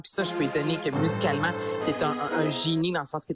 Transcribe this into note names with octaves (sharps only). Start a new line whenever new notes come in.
F3 G#3 F4
A1 G2 A4 C5
B3 G#4 D#5
E4 C5 A#5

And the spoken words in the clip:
Puis ça, je peux donner que musicalement, c'est un, un, génie dans le sens qu'il